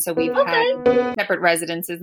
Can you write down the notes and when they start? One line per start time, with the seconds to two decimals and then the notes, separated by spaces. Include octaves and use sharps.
0.17 B3
0.86 B3